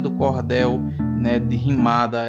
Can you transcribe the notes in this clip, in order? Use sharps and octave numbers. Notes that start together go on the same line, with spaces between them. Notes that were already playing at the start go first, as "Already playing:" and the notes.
Already playing: F#3 B3
F#2 D3
E2 D3 A3 D4
E2 B2 A3 D4
E2 B2
D3 A3 D4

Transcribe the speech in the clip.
do cordel né, de rimada,